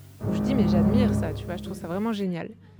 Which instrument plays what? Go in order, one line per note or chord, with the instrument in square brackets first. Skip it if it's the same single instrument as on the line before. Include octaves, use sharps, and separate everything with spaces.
[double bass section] G#1 C#2 G#2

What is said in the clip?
où je dis mais j'admire ça, tu vois, je trouve ça vraiment génial.